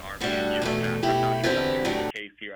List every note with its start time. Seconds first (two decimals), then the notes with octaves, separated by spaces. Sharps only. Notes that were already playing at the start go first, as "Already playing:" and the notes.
0.20 A2 G3 D4 F#4 A4
0.62 E2 B2 A3
1.03 B2 A3 E4 G4
1.43 E2 D3 F#3 C4 E4 G4 B4
1.85 A2 F#3 A3 D4